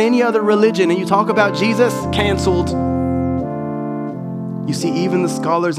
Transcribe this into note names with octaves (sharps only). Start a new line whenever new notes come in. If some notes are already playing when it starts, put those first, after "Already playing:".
Already playing: A3 D4 A4
F3 A3 E4
C3 G3 D4 A4 C5
E2 C3 G3 D4 F4
F2 C3 F3 C4 F4
D3 A3 D4 F4
C3 F3 A3
D3 A3 C4 G4